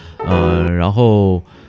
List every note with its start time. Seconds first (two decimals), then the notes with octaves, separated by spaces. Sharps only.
0.19 A4
0.30 G#2 D#3 F#3 B4